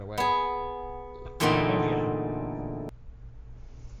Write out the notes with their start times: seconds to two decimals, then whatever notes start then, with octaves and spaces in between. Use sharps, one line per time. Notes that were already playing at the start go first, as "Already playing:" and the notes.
0.18 B3 G#4
1.40 E2 A#2 D3 A3 C4 D#4